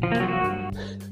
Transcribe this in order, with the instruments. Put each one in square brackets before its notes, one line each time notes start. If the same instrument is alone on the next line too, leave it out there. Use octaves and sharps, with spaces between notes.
[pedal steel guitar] F3
A#3
F#3
F#4